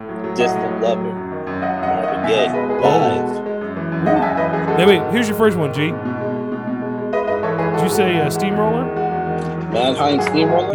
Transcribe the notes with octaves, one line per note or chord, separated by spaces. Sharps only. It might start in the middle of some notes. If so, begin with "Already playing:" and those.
Already playing: A2
F#3
F#3
A2 D#5 F#5
A2
F#3
F#3
F#3
F#2
D#3
F#2
F#3 D#5 F#5
F#2
D#5 F#5
D#3
D#5 F#5
F#2
B2 E5 G#5
B2 D#5 F#5
G#3 B4 D#5
G#3 G#4 B4
B4
B2 F#4 A4
B2
G#3
G#3
G#3
F#2
E3
F#2
G#3 D#5 F#5
A5
F#2 E5 G#5
E3 B4 D#5
F#2 G#4
G#3 F#4 A4
G#2
D#3
G#2
G#3
G#2
D#3
G#2
B2
B2
G#3
G#3
B2
B2
G#3
G#3
G#3 B4 D#5
G#2 B4 D#5
E3 A4 C#5
G#2 G#4 B4
G#3 F#4 A4
G#2
F#4 A4
E3
F#4
G#2
G#3 F#4
E2
D#3
E2
G#3 F#4
E2
D#3
E2
F#3
G#2
D#3
G#2
F#4
F#3 G#4
G#2
G#4
D#3 F#4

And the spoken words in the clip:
Distant Lover, Marvin Gaye, Oh. live. Ooh. Hey, wait. Here's your first one, G. Did you say uh, Steamroller? Mannheim Steamroller.